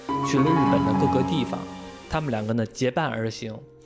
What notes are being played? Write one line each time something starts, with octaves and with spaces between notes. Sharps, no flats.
C#3 B5
C#6
C#3 C#6
B5
G#5
F#2 B5
F#2 G#5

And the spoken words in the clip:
去了日本的各个地方，他们两个呢结伴而行。